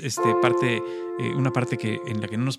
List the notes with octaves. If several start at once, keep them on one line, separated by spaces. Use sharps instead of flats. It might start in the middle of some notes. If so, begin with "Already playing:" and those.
F4 A4 C5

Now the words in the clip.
este, parte, una parte que, en la que no nos